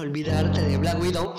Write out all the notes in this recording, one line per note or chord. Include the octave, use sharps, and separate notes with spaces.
F#1 F#2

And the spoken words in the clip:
olvidarte de Black Widow.